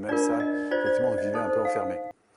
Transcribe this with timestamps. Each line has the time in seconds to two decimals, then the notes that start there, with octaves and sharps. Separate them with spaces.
0.09 D4 F4 A#4 D5
0.40 D#5
0.71 F4 C5 D5
0.86 D5
1.18 D#5
1.34 D#4 A4 C5
1.65 F5